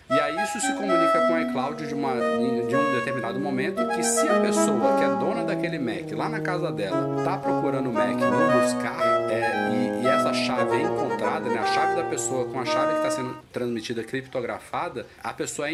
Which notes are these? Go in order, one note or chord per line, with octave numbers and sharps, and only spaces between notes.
E5
G#5
C#4 G5
E5
B3
A#3
D#5
C#5
G3
A#3 E5
G#5
G5
E5
G#3 D#5
E4
G3 C#4
E3
D#3
C#3 E4
G#4
C#3 C#4
B2 D#4
C#5
B4
C#5
D#5
A#2 E5
G#5
G#2 G5
B2 E5
A#2 C#5
A#4
G#4
G#4
G#2 A#4
B4
A#4
A#2 G4
D#4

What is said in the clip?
E aí isso se comunica com o iCloud de, uma, de um determinado momento que se a pessoa que é dona daquele Mac lá na casa dela tá procurando o Mac no buscar é, e, e essa chave é encontrada, né? A chave da pessoa com a chave que está sendo transmitida criptografada, a pessoa é